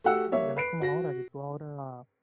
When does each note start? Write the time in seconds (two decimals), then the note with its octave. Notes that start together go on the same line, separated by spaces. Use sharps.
0.04 A3 F#4 G4 F#5 E6
0.32 G3 A#3 C#5 E5
0.57 B4 C7 D7
0.81 F#4 A#6